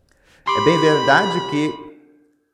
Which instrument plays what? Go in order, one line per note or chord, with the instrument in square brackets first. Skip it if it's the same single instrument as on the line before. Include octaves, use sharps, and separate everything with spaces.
[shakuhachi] G4 [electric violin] B5 [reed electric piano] C6 D6